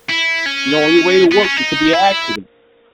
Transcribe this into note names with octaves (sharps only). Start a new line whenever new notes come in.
E4
C#4
B3
C#4
D#4
E4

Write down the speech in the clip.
You know, on your way to work, there could be an accident.